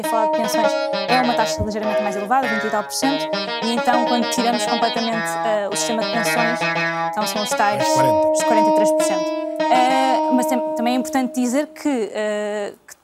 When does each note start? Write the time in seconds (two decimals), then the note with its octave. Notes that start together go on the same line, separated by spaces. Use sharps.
0.04 D#4
0.33 D#4
0.44 B3
0.54 D#4
0.64 C#4
0.93 G3
1.08 E3
1.23 D#3
1.39 D#3
1.83 B2
2.43 C#3
3.02 D#3
3.33 G3
3.47 A#3
3.62 B3
3.77 C#4
3.93 D#4
4.07 B3
4.22 A#3
4.38 G3
4.53 G#3
4.67 A#3
4.82 B3
4.96 B3
5.12 E3
5.72 D#3
6.01 G3
6.13 E3
6.25 D#3
6.37 E3
6.61 E3
6.75 E3
7.21 G3
7.36 B3
7.51 C#4
7.80 D#4
8.40 D#4
9.00 E4
9.60 D#4
9.75 E4
9.90 D#4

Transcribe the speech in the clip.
a falar de pensões, é uma taxa ligeiramente mais elevada, 20 e tal por cento, e então quando tiramos completamente uh, o sistema de pensões, então são os tais... Mais 40. Os 43%. mas também é importante dizer que, que